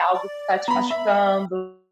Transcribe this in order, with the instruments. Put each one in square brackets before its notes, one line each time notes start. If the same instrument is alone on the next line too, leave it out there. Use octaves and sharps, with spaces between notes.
[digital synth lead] D5
[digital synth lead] B3 [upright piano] A#5 B5
[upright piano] E5 [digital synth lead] B5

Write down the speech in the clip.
algo que está te machucando.